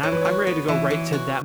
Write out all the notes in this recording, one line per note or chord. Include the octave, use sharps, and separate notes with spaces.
E3 C#5
B4
F#4 C#5
B3
E3 E5
E3
F#4